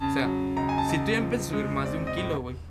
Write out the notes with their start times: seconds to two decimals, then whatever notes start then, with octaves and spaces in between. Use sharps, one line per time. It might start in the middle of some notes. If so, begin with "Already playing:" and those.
Already playing: C#3 A5
0.24 F#3
0.57 C#2 A#5
0.69 G#5
0.78 A5
0.89 C#2
1.21 F3
1.53 G#3
1.85 C4 D5
2.07 D#5
2.18 A2